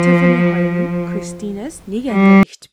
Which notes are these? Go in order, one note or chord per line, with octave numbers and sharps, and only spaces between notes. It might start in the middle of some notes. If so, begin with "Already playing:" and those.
Already playing: F3
G3